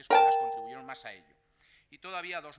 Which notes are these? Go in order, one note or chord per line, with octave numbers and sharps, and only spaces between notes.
A#4 G5 A5